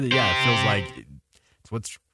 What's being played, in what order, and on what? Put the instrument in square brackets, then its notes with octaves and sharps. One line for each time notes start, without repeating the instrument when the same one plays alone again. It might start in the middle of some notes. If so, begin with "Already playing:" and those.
[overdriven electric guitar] G4 C5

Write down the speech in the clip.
That yeah, it feels like it's what's